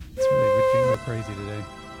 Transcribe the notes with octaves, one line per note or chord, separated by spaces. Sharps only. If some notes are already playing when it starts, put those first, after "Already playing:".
C5